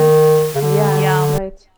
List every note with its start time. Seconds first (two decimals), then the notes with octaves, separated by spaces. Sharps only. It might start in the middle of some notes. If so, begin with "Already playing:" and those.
Already playing: D#3
0.55 C#3
0.61 D3